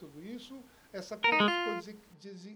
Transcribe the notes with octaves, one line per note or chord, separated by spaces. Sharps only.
A#4
D#4
G#3
F4